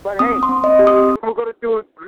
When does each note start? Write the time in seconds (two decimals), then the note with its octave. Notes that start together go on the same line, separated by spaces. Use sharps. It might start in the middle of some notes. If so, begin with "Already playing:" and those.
0.19 C4 D#6
0.43 C6
0.49 C4
0.64 D#5
0.79 G4
0.87 D#6